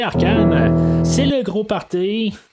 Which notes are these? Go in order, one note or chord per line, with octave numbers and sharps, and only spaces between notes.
E1
E3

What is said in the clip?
Arkane. C'est le gros party.